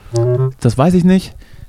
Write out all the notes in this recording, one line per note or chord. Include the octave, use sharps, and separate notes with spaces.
A#2
B2
C3